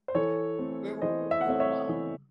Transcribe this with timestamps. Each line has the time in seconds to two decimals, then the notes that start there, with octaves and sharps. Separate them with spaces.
0.08 C5
0.15 E3 A4 C#5
0.59 A3 C4
1.02 E3 C5 D#5
1.31 E5
1.41 F#5
1.45 A3 C4 C#5 E5
1.60 C#5 E5
1.89 E3